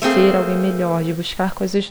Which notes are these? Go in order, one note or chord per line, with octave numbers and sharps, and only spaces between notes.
A3 A#3 C4 G#4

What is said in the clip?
ser alguém melhor, de buscar coisas